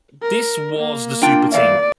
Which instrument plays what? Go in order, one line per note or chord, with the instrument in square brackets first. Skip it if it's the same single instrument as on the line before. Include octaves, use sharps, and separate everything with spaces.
[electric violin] A#4
A#3
[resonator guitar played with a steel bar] D4 F4 G5
[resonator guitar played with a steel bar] E2 E3 F5 [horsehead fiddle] D5